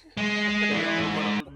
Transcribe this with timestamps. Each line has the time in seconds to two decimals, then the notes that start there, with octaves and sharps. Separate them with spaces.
0.17 G#3
0.71 E3
0.99 G#2